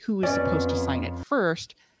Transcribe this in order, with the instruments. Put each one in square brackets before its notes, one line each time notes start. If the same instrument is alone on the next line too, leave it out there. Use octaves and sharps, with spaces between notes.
[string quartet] F2 [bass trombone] B3 [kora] C#4 [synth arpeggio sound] D5